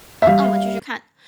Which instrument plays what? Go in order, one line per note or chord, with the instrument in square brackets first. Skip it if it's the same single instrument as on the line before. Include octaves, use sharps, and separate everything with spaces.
[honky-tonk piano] E5
G3 F5